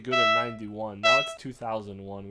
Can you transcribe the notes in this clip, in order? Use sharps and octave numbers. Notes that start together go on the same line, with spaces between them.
E5
E5